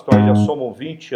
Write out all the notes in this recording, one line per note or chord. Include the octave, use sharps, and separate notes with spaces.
G#2